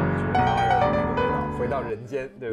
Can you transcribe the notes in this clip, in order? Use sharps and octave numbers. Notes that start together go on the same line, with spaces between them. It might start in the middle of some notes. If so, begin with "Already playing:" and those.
Already playing: F#1 F#2 C#3 E3
B1 B2 F#5
G5
G5
F#5
E1 D2 D3 D5
D5
B4
D2 D3 B4